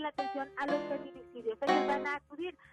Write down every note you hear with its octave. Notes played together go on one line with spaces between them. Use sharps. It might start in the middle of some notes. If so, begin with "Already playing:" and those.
G4
E3 G#3 B3 D4 F4
G#3 C4 D#4 F#4